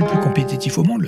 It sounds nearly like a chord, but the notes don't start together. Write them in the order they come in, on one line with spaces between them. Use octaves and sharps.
G#3 F4 G3 G#4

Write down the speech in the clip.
le plus compétitif au monde,